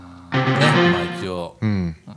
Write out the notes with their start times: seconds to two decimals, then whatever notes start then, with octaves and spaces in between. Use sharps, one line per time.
0.34 C3
0.47 C3
0.55 A2
0.61 A#2
0.75 F3